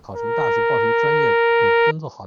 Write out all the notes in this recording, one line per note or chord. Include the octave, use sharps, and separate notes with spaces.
A#4